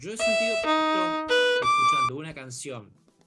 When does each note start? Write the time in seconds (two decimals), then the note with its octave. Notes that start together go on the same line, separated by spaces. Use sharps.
0.20 E5
0.66 D#4
1.29 B4
1.64 D6